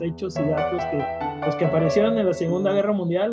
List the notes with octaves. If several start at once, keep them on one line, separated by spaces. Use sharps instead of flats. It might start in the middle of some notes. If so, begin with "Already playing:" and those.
Already playing: E2
E2 C#5 E5
D5 F#5
E3 E5 G5
E5 G5
D3 F#5 A5
D5 F#5
E2 C#5 E5
D5
C#5 E5
E2
D3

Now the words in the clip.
hechos y datos que, pues, que aparecieron en la Segunda Guerra Mundial.